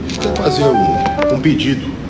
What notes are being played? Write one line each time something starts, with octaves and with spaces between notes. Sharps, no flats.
D2
F#4
A3
G5
D4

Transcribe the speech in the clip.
até fazer um, um pedido.